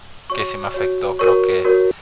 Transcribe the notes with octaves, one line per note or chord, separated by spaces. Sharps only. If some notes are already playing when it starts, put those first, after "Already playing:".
F#4 C#5 C#6
F#4 C#5
F#4 A#4 C#5 C#6
F#4 A#4 C#5